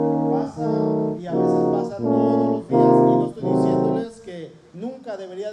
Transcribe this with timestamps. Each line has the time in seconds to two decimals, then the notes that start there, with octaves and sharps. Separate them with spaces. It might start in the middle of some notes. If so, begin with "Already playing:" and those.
Already playing: D#3 A#3 C#4
0.58 D#3 F#3 A3
1.30 C#3 F3 A#3 D#4 F#4
1.99 A#2 A3 C#4
2.70 C3 D#3 A#3 F4
3.40 C3 D#3 F#3 A3 C4